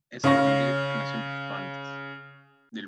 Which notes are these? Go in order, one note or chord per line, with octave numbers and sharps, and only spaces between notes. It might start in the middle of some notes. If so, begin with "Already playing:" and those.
C#3 C#4 F5 C#6 A#6